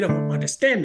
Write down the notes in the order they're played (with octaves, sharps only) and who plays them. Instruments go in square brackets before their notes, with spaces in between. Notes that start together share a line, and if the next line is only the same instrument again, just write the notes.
[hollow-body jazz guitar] D3 A3 D4